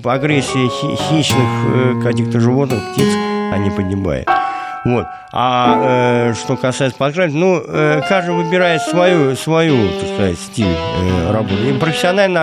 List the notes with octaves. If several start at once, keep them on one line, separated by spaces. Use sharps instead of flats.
B2 C#5
D#1 B2 C4 F#4 D#5
G4 C#6 D6 C#7
C#3
G2 D3 F#4 C#5 D#5
A#2
F#4
G#3
F#5 G5 C#6 E6 G6
B3 A4
F4
C4
F5
A4
F5
D#4
G4
G3
E4 B4
B2
G2 G#3
B3